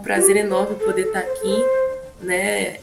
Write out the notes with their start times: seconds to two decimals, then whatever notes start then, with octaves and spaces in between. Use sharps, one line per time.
0.15 F4
0.21 G4
0.50 C5
0.80 A4
1.03 A4
1.25 C5
1.41 A4
1.48 C5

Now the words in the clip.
prazer enorme poder estar aqui, né,